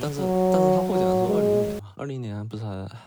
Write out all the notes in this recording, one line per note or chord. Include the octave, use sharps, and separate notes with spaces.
F#3
F#3
G#3